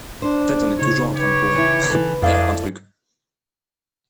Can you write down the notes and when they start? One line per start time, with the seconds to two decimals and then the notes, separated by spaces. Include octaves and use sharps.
0.22 D4 C5
0.79 C#3 D#4 C#5
1.14 G4 B4 C#5
1.54 E3 E4
1.90 E3 A4
2.22 F2 A3 D4 E4 G#4 A4 D5 F5